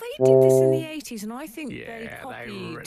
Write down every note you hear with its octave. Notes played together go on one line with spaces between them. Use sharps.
C3